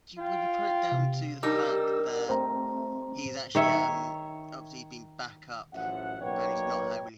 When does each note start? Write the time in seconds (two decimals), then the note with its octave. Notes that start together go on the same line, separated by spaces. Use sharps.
0.19 F4 G5
0.92 C3
1.43 G3 D4 D#4 G4 A#4 E6
2.29 A3 C4 C5 A#5
3.55 D#3 C#5 E5
5.73 A1 F#2 F3 E5 F#5
6.20 B1 A#3 D4 B4 C#5 G5